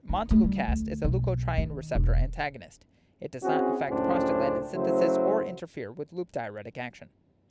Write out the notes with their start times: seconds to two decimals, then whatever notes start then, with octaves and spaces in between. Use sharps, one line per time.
0.09 D#4
0.31 A3
0.44 G3
0.68 D2
1.04 B1
1.58 D#3
1.95 E1
3.43 C4 C#4 E4 F#4 G#4
3.89 C#2 F#2 A2 C#4 D4 C5
4.75 C#3 F#3 A3 E4 C5